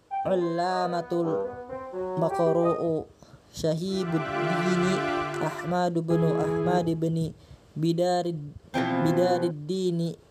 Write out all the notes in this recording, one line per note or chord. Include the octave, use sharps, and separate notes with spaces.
G5
B2
C5
D#5
B3
G2
B3
C4
F#3
G4
G4
D#5
D3 F4 G4 E5 D6 F#6
E3 G#4
B2 E3 F3 C4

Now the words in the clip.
ulamatul maqru'u syahibuddini Ahmad bin Ahmad bin Bidarid Bidariddini